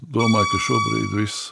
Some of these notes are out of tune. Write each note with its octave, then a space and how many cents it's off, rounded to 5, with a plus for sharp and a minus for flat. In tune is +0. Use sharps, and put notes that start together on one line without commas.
C#6 +45